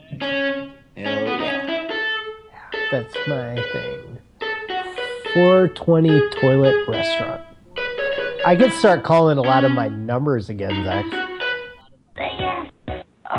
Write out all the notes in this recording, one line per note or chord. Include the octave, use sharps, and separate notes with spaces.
C#4
C#4
B3
D#4
C#4
E4
A4
A4
B4
B4
A4
F#4
B4
A4
G#4
A4
G#4
E4
B4
C#5
C#5
B4
C#5
E4
C#4
D#4
E4
F#4
B4